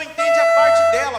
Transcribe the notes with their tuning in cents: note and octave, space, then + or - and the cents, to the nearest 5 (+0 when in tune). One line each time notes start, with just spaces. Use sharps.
E5 +20